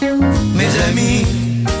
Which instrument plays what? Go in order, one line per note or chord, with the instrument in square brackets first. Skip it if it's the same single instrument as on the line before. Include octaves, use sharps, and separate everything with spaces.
[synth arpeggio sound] C#4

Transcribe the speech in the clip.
mes amis,